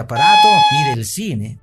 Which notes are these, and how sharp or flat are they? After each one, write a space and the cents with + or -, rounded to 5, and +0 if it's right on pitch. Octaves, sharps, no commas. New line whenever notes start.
G#5 +30